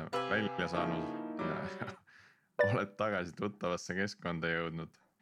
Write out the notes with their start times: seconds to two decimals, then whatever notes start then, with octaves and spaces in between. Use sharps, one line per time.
0.13 C3 G4 B4 F5 G#5 E6
0.74 C#3 F3 A#3 D#4 E4 G#4 E5 C#6
1.39 F#3 G3 D6
2.59 B4 D5 A6